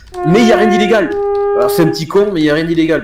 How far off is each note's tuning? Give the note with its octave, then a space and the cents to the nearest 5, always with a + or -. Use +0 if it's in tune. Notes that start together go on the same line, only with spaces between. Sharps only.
F4 +35
G#4 -45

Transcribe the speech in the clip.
Mais il y a rien d'illégal. Alors c'est un petit con, mais il y a rien d'illégal.